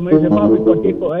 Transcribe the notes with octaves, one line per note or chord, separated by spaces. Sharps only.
D#3
G#2
G#2
A2
A2
F#2